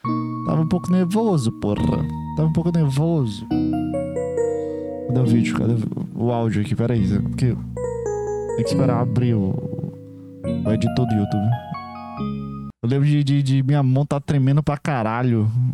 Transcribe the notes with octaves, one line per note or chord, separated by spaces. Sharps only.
B2 A#3 D#4 C#6
D#2 D#3 A#3 A#5
F2 C#3 F3 B3 D#4 F#5
F5
C#5
B4
A#4
B2 F#3 A#3 D#4
C#2 B2 F#3 A#3
B4
A#4
G#4
G#4
A#4
C#5
G#2 D#3 F#3 C#4 B4
F#2 C#3 F3 A#3 C#5
D#5
F5
F#5
F#5
G#5
C#6
D#6
C#2 C#3 G#3 D#6